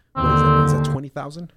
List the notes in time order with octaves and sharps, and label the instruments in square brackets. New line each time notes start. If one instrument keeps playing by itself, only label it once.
[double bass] D#2 D3 [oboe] C4